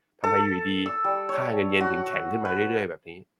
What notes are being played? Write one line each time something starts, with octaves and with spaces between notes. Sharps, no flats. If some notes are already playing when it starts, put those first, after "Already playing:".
A4
E6
G3
C#5
F#4
B4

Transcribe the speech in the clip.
ทำไมอยู่ดีค่าเงินเยนถึงแข็งขึ้นมาเรื่อย ๆ แบบนี้